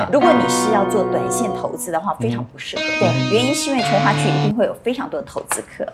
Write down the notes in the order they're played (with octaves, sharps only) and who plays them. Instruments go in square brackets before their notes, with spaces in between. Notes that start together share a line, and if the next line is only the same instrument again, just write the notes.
[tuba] B1 [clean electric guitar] B3 D#4 [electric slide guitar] F4 [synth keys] F#5 C#6
[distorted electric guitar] D#4
D3 F5